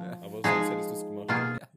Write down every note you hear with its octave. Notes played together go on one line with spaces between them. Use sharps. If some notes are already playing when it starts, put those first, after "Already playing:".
Already playing: F3
F3 G#3 D#4 G#4
B2 A#3 F4 G#4